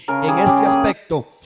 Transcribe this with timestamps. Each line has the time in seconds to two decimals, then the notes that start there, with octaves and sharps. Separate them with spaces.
0.08 C#3 A#4
0.27 G3 G#4
0.47 C#3 G4
0.66 A#3 G#4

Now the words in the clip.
En este aspecto,